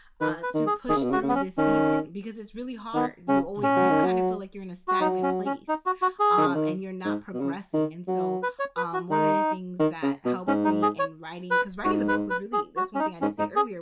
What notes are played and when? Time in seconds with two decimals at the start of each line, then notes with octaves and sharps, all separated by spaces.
0.21 D#3 B4
0.43 B4
0.54 D#3
0.67 G#4
0.89 D#3 G#4
0.96 C#3
1.03 B2
1.10 C#3 F#4
1.23 C#3
1.29 B3
1.35 C#4
1.58 D#3 C#4
2.94 D#3 B3
3.28 C#3 C#4
3.63 C#4
3.76 F#3
3.90 D#3
4.04 F#3
4.88 F#4
5.00 F#3 D#4
5.23 C#4
5.46 C#4
5.69 D#4
5.86 F#4
6.02 F#4
6.20 G#4
6.38 D#3
6.46 C#3
6.55 D#3
7.05 G#2
7.34 B2
7.40 C#3
7.74 D#3
8.08 F#3
8.43 B4
8.59 C#5
8.77 B4
8.93 F#4
9.10 D#3 D#4
9.80 D#3
10.03 C#3
10.25 B2
10.48 G#2 C#4
10.64 D#4
10.82 G#4
10.99 C#5
11.51 B4
11.84 G#2 F#4
12.08 B4
12.30 B4
12.53 G#4
12.77 F#4
12.95 C#4
12.99 D#4
13.21 G#2 C#4
13.39 G#2 D#4
13.56 G#4